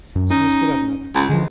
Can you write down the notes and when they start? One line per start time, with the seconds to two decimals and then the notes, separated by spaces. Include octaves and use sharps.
0.16 F#2
0.30 C#4 D#4
1.15 C#2
1.29 D3 F3 G#3